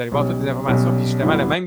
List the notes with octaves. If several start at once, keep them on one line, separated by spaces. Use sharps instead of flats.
B1 B2 G3 C#4
B1 B2 G3 C#4
A1 G2 F#3 B3 E4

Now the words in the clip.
allez voir toutes les informations. Puis justement, elle a même